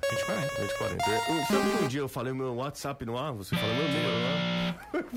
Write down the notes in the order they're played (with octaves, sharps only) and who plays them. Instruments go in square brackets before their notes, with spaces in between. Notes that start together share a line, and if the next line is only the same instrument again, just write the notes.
[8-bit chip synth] C#5
F5 A#5
G#3 G4
[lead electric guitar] F3 D5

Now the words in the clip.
2040. 2040. Sabe que um dia eu falei meu WhatsApp no ar, você falou meu Teu. número no ar?